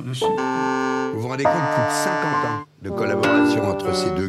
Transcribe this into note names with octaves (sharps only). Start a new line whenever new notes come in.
A4 A5
C3
D3 D#5 F5 A#5
C6
A#2 G3
G2 D4
F#3